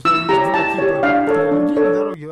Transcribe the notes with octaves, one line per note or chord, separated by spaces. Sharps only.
E4 E6
G4 C#5 A#5
E4 A5
G4 C#5
D4 F5
A4 C#5
D4
A4 C#5